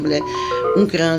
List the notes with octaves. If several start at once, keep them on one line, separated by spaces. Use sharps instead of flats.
F#4
B5
C6
B4
A4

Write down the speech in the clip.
Mulher, um CRAN